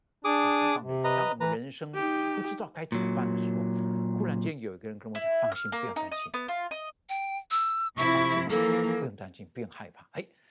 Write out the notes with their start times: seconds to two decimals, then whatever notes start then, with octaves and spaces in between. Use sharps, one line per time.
0.25 D4 G#4 D6 D#6
0.81 C3
1.04 B4 D#5 A#5
1.41 E3 B4 A#5
1.94 D#4 G4
2.92 A#2 F#3
5.15 E4
5.52 F6
5.72 A#3
5.96 D#4
6.12 D#5
6.34 B3
6.48 F4
6.71 D#5
7.09 G5
7.51 E6
7.97 C3 F3 E4 C#6
8.50 E3 F3 A#3 A4